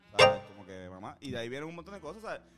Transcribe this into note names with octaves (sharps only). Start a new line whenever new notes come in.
A4 C5 D5 D#5 G5 A#5